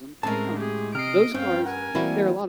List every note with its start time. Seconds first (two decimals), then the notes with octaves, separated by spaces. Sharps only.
0.23 A2 G#3 C4 C#4 A#4 A5
0.57 G4 G#4
0.95 C3 D#5 F6 C7 D7
1.34 G2 C4 C#4 F5 G5
1.66 A#4 F#5 G#5
1.95 E3 G3 A#3 C4 E4 F#4